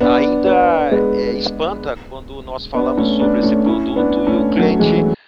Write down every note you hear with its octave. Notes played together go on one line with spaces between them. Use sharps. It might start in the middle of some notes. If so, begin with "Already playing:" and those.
B3 D4
B3 D4
G#3 B3
B3 D4
A3 C#4
B3 D4
A3 C#4
C#4 E4
B3 D4
A3 C#4
F#3 A3
E3 G#3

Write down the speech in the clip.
ainda é, espanta quando nós falamos sobre esse produto e o cliente